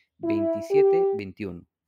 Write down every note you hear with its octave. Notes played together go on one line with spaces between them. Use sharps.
E4
G4